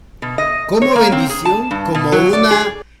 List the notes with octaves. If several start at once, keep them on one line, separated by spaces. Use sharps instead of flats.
B2
D#5
C#5
A#3
C4
G#4
A5
G2
B2
F#3
D5
G#4